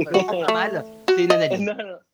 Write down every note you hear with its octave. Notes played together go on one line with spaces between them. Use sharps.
F#4
A3
F#4
D#5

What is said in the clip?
Prends pas mal. C'est une analyse. Non, non.